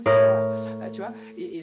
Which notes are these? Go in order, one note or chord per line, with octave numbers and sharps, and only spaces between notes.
A2 A#4